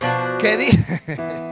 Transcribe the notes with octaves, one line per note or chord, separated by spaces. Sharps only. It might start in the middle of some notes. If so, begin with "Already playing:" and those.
B2 F3 D4 F#4